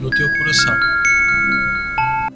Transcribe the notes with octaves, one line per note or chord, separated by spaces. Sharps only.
G#6
C#7
F6
F6
C#7
F6
F6
F6
A5